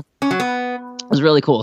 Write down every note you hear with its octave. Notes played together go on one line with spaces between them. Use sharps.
C#4
F#3
B3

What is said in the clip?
It was really cool.